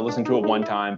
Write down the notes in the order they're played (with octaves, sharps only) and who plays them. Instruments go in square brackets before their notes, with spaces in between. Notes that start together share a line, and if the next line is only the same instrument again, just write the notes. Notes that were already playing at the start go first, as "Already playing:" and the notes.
Already playing: [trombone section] G#3 B3
[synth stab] D4
[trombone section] A3 D4 F4 G#4 C5 [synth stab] D#4
[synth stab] D#4
E4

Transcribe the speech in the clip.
listen to it one time,